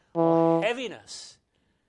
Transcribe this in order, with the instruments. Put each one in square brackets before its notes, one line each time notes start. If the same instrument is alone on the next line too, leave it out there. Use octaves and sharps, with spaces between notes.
[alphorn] E3